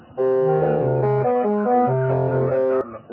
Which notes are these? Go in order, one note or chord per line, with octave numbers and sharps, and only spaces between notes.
C3
D#3
D2
C3
G#3
B3
G#3
B3
C3
F2
C3
C3